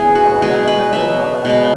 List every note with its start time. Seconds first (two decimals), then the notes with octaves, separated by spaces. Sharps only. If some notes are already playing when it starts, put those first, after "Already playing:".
Already playing: E3 B3 G#4
0.15 F#4
0.42 B2 G#3 B3 G#4
0.67 B4
0.93 B2 F#3 B3 E5
1.45 B2 G#3 B3